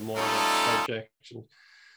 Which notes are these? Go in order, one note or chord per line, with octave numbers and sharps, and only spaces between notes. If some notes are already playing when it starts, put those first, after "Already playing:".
G3 A3 C#4 D#4 F4 A4